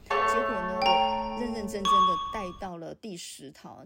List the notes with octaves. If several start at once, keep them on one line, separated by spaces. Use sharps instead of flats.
A3 C#5 A5
G5 A#5
C#6 D6